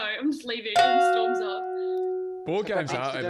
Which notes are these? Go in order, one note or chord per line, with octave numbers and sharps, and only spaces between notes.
F#4 F5